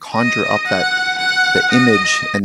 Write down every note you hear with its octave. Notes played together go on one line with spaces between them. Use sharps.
D#5
F#5
F#5
D#5